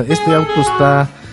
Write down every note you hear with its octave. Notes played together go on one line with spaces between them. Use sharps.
G#4
A4
G#4
F#4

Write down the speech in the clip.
Este auto está...